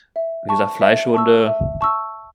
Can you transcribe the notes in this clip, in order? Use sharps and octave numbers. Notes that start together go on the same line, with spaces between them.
E5
A5 C#6
E5
A5 C#6 E6
E5
A5 C#6 E6